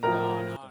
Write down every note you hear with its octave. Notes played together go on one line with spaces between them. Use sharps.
A2 F3 A#4 A#5